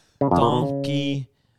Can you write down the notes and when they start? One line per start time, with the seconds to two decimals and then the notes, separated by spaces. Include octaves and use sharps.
0.21 C#3
0.31 F2
0.42 A#2
0.52 B2
0.62 C#3